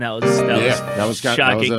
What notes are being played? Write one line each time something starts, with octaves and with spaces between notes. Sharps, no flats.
C3 G3 A#3 D5
D#5
D#5
D#5
D5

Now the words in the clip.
That was that yeah, was that was kind that was shocking.